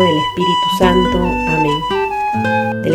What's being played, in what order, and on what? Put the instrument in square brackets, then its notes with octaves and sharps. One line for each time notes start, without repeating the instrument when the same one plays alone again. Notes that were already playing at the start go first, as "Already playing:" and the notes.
Already playing: [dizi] B5
B5
B5
B5
A5
B5
B5
A5
G#5